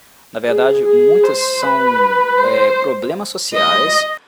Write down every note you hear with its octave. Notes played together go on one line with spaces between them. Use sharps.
G#4
G#4
C5
B4
C5
D#5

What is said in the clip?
Na verdade, muitas são é, problemas sociais